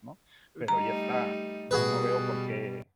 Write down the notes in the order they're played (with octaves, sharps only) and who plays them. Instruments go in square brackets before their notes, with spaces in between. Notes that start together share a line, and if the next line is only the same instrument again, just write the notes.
[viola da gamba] G3 A3 D#4 [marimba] A#5
[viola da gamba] B2 G3 [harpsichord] F#4 G#4 B4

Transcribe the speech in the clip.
¿no? Pero ya está, no, veo por qué,